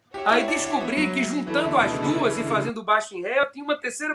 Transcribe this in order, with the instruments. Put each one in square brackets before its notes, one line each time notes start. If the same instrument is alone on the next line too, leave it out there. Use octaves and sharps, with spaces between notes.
[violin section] F#4 C#5 E5 [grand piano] G4
[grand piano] E4
D4
D4
B3
F#3
[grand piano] E3 [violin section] A3 E4 B4
[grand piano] D3
B2
C#3
D3
C#3
E3
D3
C#3